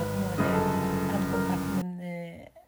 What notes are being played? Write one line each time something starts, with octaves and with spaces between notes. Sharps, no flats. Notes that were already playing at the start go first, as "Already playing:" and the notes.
Already playing: G#1 G#2 B4
G1 F#2 C#3 D#5
A4
A#4